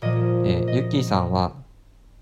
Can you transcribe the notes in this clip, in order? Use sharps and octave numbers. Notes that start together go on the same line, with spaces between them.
A#2 F3 D#5
D#5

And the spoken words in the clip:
えーユッキーさんは